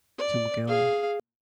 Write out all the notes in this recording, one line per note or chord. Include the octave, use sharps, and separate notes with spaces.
D5
G#4 F5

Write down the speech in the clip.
Chamo, qué bola.